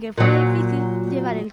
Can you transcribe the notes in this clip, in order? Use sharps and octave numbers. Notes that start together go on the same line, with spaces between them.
A#2 F#3